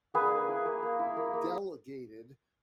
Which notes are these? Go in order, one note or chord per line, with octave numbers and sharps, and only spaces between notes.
A#3 G#4 B4
A#3
E4
A#3
A#3
E4
A#3
A#3